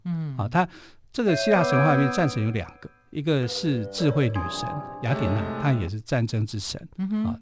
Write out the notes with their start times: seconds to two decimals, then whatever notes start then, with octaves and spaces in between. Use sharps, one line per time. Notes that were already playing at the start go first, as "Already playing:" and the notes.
1.27 C#5 E5 G6 C7 D#7
1.55 B3 B4 D6 E6
1.69 G6 G#6 D7
3.43 G2 B4
3.98 A#4 C#5 D5
4.35 A#1 G2 C3 G#5 C6 D#6 G#6
5.08 G#2 C3 G#3 A3 C4 C#5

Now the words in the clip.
嗯，啊，他这个希腊神话里面战神有两个。一个是智慧女神雅典娜，她也是战争之神、嗯、啊。